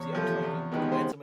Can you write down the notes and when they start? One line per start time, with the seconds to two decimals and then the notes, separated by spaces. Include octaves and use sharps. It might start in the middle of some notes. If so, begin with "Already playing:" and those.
Already playing: E2 C#5
0.13 C3 F3 A3
0.43 E2
0.72 C3 D#3 G#3 B3
0.92 C5